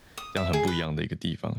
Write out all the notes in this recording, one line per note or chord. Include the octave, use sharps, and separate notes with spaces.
D#6
E5
G#4
B4